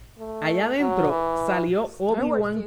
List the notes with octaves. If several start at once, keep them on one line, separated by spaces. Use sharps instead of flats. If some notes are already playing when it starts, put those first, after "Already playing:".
A3
F#3
E3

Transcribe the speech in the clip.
Allá adentro salió Obi-Wan.